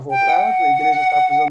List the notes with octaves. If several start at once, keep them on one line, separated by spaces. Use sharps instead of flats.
G5
F#5